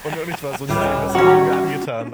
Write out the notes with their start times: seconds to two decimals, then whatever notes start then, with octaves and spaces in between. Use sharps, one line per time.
0.69 C#2 A2 G3
1.15 D#3 G3 C#4 F#4